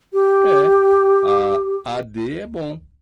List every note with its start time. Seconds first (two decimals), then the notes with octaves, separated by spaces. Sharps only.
0.13 G4